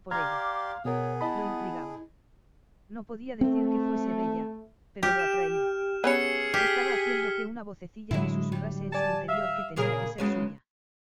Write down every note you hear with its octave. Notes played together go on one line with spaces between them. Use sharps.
G4 D5 F5 A#5 C6 D6 F6 G#6
B2 B3 G#4 A#4 C#5
E4 D#5 A5 B5
A3 C4
G4 F6 D7
E7
B3 C#4 G#4 C#5 E6 C#7
G4 F6 B6 G7
A2 D3 F#3 G#3 E4
G3
D5 G#5 A5
E5 F5
A#2 C#3 G#4 A#4
C#3 F#3 G#3 B3